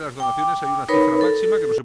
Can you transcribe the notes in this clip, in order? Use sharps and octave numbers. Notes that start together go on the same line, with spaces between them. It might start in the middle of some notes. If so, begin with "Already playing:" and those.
G5 D6
D#4 A#4 B4 C#5 B5
A4